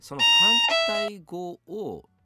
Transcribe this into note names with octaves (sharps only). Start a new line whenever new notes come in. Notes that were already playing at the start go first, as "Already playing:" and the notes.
A#5
E5